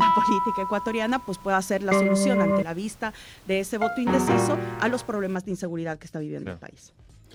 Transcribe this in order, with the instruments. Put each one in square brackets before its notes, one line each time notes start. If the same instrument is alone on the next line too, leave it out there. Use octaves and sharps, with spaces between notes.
[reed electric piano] B5 E6
[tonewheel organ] G3 D5 C6
[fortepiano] F5
E2 F#3
A#2 G3 F4 F#4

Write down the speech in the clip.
la política ecuatoriana, pues pueda ser la solución ante la vista de ese voto indeciso a los problemas de inseguridad que está viviendo el país.